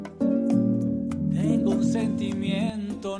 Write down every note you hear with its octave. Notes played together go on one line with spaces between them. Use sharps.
C2 A#3 C#4
A#2 G3
D#2
D#3 G3
D#4
C#2 A#3 C#4
C3 F3
G#2
F3 G#3